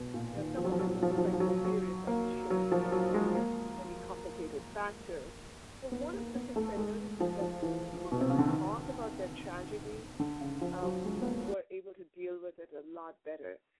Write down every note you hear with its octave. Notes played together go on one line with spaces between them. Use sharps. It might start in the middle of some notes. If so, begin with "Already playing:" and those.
Already playing: B2
A#2
D#3
F3
F#3
F3
F#3
F3
F#3
F3
F#3
F3
F#3
F3
F#3
F3
F#3
A#3
F#3
F3
F#3
G#3
A#3
B3
A#3
B3
A3
G#3
F3
F3
E3
B2
C3
C#3
D3
D#3
D3
C#3
F3
F#3
G#3
B3
A#3